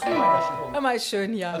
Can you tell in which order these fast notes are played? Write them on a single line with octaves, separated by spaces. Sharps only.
C4 D5 E5 B4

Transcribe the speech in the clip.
Sitzen bei der Strunk. Hör mal, ist schön hier.